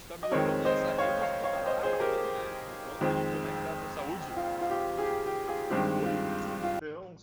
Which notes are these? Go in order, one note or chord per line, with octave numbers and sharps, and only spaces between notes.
D#5
F2 D#3 G#3 C4 A#4 C#5
C5 D#5
C#5 F5
C#5 F5
C#5 F5
C5 D#5
G#4 C5
G#4
G4 A#4
G4
F2 D#3 G#3 C4
F4
F4
G4
G#4
G4
G4
F4 G#4
G2 D#3 G#3 C4 G4
F4
F4